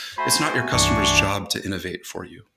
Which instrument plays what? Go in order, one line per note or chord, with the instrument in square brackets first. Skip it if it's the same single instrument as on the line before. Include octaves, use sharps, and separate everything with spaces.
[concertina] A3 F#4 G#5 [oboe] C5 [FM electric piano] E5 B5
[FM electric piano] C2 G2 E3 [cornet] D4 [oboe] C#6